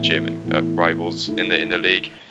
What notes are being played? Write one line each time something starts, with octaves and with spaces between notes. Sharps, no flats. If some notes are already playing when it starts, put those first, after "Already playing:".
Already playing: A2 E3 B3 E4
A2 E3 B3 E4
D#3 A3 E4 A4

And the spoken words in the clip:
German uh, rivals in the in the league.